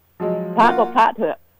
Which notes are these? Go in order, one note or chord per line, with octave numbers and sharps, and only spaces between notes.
F3 F#3 G#3
A#3 F4 F#4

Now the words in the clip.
พระก็พระเถอะ